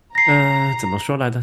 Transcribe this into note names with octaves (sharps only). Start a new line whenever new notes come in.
A#5 A#6 C7